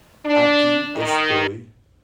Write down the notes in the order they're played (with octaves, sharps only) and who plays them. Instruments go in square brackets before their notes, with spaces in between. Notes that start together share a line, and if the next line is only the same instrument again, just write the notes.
[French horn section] D4
D#3